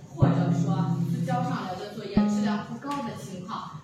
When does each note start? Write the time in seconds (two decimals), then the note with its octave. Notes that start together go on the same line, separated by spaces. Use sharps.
0.22 C3 E3 F3 C#4
2.17 G#3